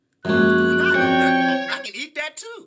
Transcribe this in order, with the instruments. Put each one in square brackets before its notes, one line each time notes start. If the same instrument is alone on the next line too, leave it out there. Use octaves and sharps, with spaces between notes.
[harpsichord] F#2 C#4 [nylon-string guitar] F3 G#3 A#3 [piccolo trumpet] F#6
[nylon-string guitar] F3 C4 D5 [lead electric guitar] C#5 [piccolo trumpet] G5